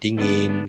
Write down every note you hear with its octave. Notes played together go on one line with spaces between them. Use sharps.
F#2 D3 A3 B3 D4